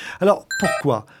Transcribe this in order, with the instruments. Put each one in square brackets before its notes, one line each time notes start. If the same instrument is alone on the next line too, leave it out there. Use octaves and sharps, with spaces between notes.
[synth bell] G6
[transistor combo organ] D#5 E5 G5 [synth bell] A#6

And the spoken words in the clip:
Alors pourquoi?